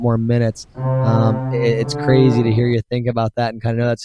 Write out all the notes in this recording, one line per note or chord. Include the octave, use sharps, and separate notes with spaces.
C3
D3
G#1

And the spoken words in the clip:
more minutes um, it, it's crazy to hear you think about that and kind of know that's